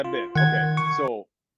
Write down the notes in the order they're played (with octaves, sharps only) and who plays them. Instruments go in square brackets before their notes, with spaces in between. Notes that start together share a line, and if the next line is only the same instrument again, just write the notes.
[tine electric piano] F4
[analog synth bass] D#3 [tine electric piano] F#5 G#6
[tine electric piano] C#6